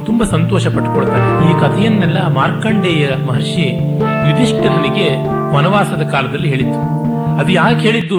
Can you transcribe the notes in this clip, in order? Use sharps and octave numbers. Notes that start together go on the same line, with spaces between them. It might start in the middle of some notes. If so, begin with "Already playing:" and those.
Already playing: D4
G3
A#2
A#2
A#3 D#4
G3 A#4
A4
A#2 G4
F4
D3 D#4
A3
F3
D3
D3
A3
F3 G4
D3
D3
A3
F3
D3
A3 A4
D3
A3
F4
D3 G4
A3
D3
G4
A3 F4
D3
A3
D3
A3
D3
A#3 D4
D#3
A#3
D#3
A#3
D#3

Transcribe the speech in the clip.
ತುಂಬಾ ಸಂತೋಷ ಪಟ್ಟುಕೊಳ್ತಾನೆ. ಈ ಕಥೆಯನ್ನೆಲ್ಲ ಮಾರ್ಕಂಡೇಯ ಮಹರ್ಷಿ ಯುಧಿಷ್ಠಿರನಿಗೆ ವನವಾಸದ ಕಾಲದಲ್ಲಿ ಹೇಳಿದ್ದು. ಅದು ಯಾಕೆ ಹೇಳಿದ್ದು